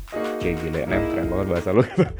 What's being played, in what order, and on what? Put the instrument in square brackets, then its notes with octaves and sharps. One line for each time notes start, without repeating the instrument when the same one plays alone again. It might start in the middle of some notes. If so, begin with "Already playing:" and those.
[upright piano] A#3 D#4 G#4 D#5 [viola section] F#4
[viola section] F#4
[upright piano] A#3 D#4 G#4 D#5 [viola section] E4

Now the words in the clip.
Oke gila nem keren banget bahasa lu.